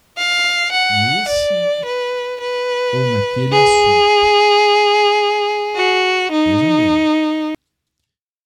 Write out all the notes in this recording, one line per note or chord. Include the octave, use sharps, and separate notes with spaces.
F5
F#5
D5
B4
B4
G#4
F#4
D#4